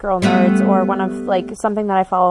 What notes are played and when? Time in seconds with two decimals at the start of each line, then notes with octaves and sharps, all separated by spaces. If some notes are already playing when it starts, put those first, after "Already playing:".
0.22 G3 A3 B3